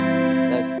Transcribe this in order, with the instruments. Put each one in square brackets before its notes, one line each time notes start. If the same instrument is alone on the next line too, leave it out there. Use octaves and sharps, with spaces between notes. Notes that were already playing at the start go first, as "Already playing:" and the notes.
Already playing: [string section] G#2 F3 C4 E4